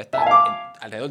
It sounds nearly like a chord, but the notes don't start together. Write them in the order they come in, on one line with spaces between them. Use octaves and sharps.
E5 A5 G#5 F5 D6